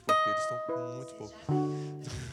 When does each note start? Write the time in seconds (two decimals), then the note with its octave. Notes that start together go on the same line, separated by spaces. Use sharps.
0.09 D#5
0.69 E4 B4
1.49 D3 F#4